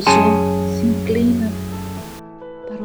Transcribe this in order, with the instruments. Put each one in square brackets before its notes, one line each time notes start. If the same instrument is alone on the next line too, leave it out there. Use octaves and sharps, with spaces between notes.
[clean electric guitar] F#2 C#4 G#4 G#5 A5 C6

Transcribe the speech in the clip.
Senhor se inclina para